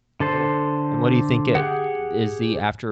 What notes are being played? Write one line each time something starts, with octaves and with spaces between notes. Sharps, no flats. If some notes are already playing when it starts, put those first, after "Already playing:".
D3 A4 C5
G4 G#4 F#5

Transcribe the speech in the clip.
Cool. And what do you think it is the after